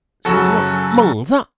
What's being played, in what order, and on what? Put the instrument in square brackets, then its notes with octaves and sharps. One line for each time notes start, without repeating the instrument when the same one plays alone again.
[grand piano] F#2 C#3 F#3 F#4 A4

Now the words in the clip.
什么什么猛子